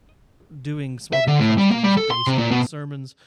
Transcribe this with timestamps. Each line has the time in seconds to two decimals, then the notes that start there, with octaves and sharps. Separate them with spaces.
1.13 E5
1.27 D3
1.39 A2
1.58 G3
1.71 A#3
1.84 G3
1.97 A4
2.11 C6
2.27 C3
2.38 A#2
2.51 B2